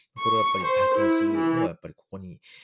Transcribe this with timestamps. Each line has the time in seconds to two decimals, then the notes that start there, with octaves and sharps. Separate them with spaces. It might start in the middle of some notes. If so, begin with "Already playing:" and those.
0.19 C#6
0.64 C5
0.95 E4
1.34 E3